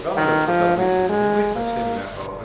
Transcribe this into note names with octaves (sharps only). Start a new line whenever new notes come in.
D#3
F3
F#3
G#3
A#3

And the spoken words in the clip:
Гамлета, да быть или не быть, со всеми э,